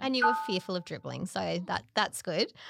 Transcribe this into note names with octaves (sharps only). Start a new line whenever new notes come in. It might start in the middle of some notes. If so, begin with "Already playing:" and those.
A5 D#6 F#6 G6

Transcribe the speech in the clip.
And you were fearful of dribbling, so that that's good.